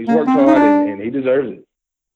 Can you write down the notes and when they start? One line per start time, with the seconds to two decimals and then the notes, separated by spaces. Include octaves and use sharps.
0.08 A#3
0.27 C4
0.37 C#4
0.46 D#4
0.55 D4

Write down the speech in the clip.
He's worked hard and and he deserves it.